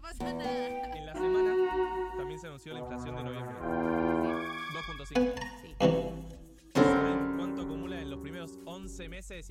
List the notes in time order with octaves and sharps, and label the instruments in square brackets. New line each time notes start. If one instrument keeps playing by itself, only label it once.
[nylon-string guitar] E2
[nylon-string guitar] B3 [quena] G5
[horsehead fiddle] F#4 A#5
[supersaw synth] B2
[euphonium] E2 [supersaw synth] F4 G5
[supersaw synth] C#6 D6 G#6
[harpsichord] B3 F#5 G#5
A5 A#5
G2 C3 E3 F#3
[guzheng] F#2 G3 A#4 [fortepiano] D3 C4 C#4